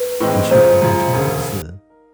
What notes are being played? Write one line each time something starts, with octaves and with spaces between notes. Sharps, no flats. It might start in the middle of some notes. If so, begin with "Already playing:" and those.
Already playing: B4
A2 E3 G#3 C4 D#4
F#2 C#3 F3 C5
F#2 C#3 F3
E1 D2 C#3